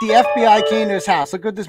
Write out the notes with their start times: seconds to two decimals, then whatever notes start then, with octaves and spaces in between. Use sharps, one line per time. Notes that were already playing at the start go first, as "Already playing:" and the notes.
Already playing: C#6
0.09 C#5 D5
0.24 D5 G#5
0.40 C#5 E5
0.56 A4 D5
0.71 C#5 D5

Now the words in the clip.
the FBI came to his house, look what this